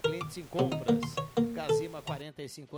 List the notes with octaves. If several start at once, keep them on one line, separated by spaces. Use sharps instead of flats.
A#4
D6
C3
D#4
A#3
C6
C#5
A#3
A4
A#5